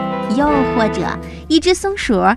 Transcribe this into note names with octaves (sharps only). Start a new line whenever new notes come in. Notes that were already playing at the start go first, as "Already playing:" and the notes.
Already playing: E3 G3 C4
B4
E3 B3 A4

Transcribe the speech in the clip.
又或者一只松鼠